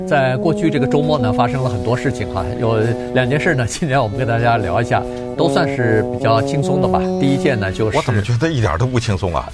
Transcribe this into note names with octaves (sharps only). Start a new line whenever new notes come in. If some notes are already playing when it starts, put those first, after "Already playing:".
Already playing: F#3
G#3
B3
B3
B2
C#3
B2
B2
C#3
B2
C#3
F#3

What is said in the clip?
在过去这个周末呢，发生了很多事情哈，有两件事呢， 今天我们跟大家聊一下，都算是比较轻松的吧。第一件呢，就是我怎么觉得一点都不轻松啊？